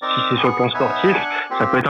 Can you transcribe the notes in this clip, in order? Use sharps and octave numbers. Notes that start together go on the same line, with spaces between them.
C4 D#4 A#4 D5
B3 G#4 C#6
B3 D#4 B4 C#5 E5 G#5
D4 F#5 G#5
A#3 C4 F4 G4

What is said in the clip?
si c'est sur le plan sportif, ça peut être